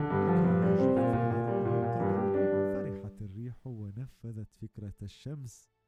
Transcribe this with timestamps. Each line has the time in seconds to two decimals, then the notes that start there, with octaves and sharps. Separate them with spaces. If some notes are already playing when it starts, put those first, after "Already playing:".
Already playing: D3
0.10 G2
0.27 F3
0.44 G2
0.62 G3
0.79 C4
0.96 A#2
1.13 A#2
1.30 A#2
1.48 G3
1.65 A#2
1.82 A#2
2.00 G2
2.17 G4
2.34 D4
2.51 G2